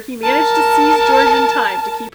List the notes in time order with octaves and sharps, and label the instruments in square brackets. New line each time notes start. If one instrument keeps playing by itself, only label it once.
[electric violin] A#4 A5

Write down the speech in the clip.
He managed to seize George in time to keep